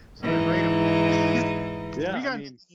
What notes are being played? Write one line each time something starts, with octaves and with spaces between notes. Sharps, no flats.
G#2 E3 D#4